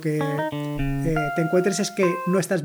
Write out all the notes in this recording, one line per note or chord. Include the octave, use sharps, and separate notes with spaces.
C#4
D#4
D3
C#3
F5
C5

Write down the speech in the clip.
que eh, te encuentres es que no estás